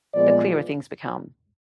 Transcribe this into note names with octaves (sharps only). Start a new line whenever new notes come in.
A#2 F3 G#3 B3 D5